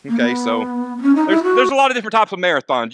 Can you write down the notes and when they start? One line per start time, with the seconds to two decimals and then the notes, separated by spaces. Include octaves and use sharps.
0.09 A#3
0.19 B3
0.98 B3
1.02 C#4
1.15 D#4
1.29 E4
1.43 F#4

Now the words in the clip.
Okay, so there's there's a lot of different types of marathons.